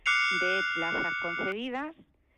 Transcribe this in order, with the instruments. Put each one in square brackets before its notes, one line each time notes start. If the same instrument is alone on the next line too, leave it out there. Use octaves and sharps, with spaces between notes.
[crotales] D6 F6 F#6 C7 C#7 F7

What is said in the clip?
de plazas concedidas